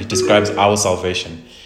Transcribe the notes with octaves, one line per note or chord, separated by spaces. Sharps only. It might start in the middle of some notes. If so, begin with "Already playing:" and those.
Already playing: A#3
F#4
D#4 A#4
G#4